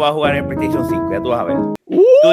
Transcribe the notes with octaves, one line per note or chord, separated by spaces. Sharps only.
F#1 E2 C#3 C#4
D#4
E4
E4
C#4
D#3 G#3 D#4